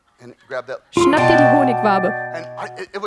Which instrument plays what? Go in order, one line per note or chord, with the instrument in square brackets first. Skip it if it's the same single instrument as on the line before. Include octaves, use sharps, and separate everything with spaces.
[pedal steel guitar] F4 C6 [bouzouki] A4
[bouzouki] B2 D#5 A5 [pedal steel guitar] D5 G5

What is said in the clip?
Schnapp dir die Honigwabe.